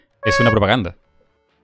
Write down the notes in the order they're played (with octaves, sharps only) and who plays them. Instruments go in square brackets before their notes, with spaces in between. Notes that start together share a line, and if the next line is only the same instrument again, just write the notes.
[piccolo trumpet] C#5